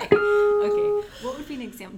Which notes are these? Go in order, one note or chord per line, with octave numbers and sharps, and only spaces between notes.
G#4 F6